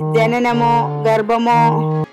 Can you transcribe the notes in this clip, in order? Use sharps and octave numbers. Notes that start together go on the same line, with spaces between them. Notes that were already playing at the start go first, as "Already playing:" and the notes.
Already playing: D#3
D3
D#3